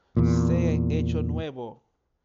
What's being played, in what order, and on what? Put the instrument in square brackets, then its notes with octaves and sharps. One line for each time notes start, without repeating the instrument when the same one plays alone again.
[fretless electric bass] E2 A#2